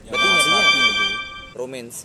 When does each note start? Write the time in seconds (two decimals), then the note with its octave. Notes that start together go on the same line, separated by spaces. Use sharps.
0.15 D6 G6